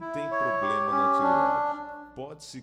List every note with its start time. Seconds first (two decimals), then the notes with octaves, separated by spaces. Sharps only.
0.01 E4
0.31 C#5
0.62 G4
0.91 C#4
1.22 D4